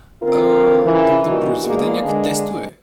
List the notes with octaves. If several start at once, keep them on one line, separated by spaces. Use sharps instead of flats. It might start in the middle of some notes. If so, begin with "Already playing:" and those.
D3 C4 F4 A#4
C#3 E3
A#2 D#3 G3 D4 D#4 F#4
G#3 A#3 B3 D4 G#4
D3 G#3 D4